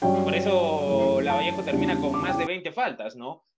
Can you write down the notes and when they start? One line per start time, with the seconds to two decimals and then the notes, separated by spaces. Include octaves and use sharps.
0.02 G2 F#3 C#4 G5
0.87 F#2 E3 A3
1.29 A5
1.72 E2 C#3 G3 D4
2.14 D6
2.28 G5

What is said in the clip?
Por eso la Vallejo termina con más de 20 faltas, ¿no?